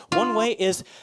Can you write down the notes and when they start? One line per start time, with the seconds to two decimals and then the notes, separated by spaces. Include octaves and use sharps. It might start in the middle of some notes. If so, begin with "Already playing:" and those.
0.12 F4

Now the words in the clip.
One way is